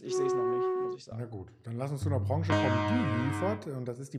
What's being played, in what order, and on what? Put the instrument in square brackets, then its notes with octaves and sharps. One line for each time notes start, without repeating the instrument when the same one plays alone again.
[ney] F#4
[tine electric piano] G2
[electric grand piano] G#2 D#4